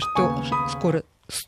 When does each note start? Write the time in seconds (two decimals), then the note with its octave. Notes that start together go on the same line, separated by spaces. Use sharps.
0.02 D#6
0.15 D#2 C#3 B3 G#5 C#6
0.52 B5 D#6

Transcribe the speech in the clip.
что скоро